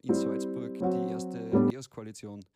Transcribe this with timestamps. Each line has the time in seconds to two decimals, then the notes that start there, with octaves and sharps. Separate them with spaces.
0.09 G3 C4 E4
0.80 F#3 C4 F#4
1.52 A2 G3 B3 D4